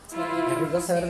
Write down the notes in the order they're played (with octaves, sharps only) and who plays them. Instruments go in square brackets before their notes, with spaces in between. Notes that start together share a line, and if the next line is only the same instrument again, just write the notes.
[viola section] E4 F4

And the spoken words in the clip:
Sí, Es rico saber sí.